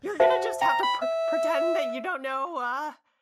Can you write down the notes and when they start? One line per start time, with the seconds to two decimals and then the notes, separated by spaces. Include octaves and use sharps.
0.20 F#4 C5 E5 A5
0.61 G5 A#5
0.83 B5
1.02 E5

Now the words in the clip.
You're gonna just have to pr- pretend that you don't know uh